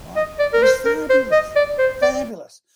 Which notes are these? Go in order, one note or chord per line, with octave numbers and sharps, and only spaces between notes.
D#5
D5
A#4
C5
A#4
C5
D#5
D5
C5
D5